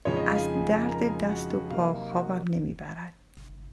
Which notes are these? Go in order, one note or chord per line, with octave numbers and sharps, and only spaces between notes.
F2 C#3 F3 G#3 D#4 C#5 C#6
D#5
F5
G#4 G#5
A#4 A#5
G#4 G#5
F#4 F#5
C3 F#3 A#3 D#4 F5
F5
F#4 F#5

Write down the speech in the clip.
از درد دست و پا خوابم نمی‌برد.